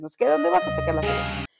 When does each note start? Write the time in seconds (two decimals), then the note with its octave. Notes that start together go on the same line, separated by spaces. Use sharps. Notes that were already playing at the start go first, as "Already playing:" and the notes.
0.22 D#5
0.62 D2 C3 F#3
1.03 G2 C#3 G#4 F5